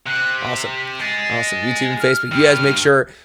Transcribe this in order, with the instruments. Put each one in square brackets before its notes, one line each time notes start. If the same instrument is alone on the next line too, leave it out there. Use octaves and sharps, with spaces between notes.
[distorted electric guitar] C3 [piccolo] F#6
[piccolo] B6
[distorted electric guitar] G#3 [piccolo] A6
[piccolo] A6
F6
[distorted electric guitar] G2 [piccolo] F6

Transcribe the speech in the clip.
Awesome. Awesome. YouTube and Facebook. You guys make sure